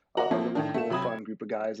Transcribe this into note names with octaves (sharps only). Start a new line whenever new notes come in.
F#4 A#4 A#5 F#7
F3 A3 A#3 C4
A2 D#3 D4
A3 E7
C3 F#3 B5 D#6 G#6
G#6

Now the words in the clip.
a really cool, fun group of guys.